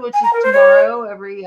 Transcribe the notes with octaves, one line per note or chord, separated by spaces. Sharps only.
G#5
A#5
A#4
C5
C#5